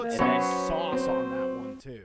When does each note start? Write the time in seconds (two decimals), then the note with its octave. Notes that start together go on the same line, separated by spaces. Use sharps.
0.03 A#3
0.19 F#3 B3 C#4 C5
0.92 C4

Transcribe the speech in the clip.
put And some then sauce on that one too.